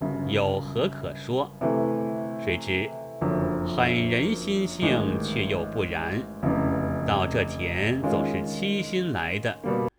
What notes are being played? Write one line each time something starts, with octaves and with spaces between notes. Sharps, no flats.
G1 F#2 C#3
C3 E3 A3
F#1 F2 D3 F#3
A1 G#2 D#3 G#3
F1 E2 C#3
D#3 G#3 C#4 F4
B2 G3 A#3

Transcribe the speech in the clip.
有何可说？谁知狠人心性却又不然，到这田总是七心来的，